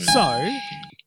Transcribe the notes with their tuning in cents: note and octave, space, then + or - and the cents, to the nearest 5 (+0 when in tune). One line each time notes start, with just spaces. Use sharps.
G#5 -30